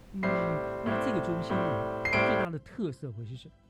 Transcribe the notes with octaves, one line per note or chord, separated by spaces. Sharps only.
A2 G3 C4 C7
A2 G3 C4
A2 G3 C4
C7
A2 G3 C4 D7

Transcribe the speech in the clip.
嗯，那这个中心里最大的特色会是什么？